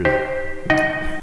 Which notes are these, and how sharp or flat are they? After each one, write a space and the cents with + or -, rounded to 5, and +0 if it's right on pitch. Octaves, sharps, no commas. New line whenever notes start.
D#4 +0 G4 +0 C5 +0
D#4 +0 D#5 +0 F#5 +30